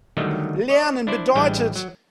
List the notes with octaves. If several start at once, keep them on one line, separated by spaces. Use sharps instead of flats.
D3 D#3 F#3 G3 A3 D#4
C#5 D#5
D4 E4 C5 D5
A1 G3 G#3 D4 E4 G5
F#3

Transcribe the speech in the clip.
Lernen bedeutet,